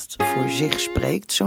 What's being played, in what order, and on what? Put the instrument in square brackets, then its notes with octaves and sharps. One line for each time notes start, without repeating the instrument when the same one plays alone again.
[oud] C#4 G#4 [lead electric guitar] F4